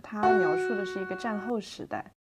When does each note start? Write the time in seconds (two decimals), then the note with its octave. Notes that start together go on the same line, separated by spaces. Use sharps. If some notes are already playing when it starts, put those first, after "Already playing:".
0.23 F#4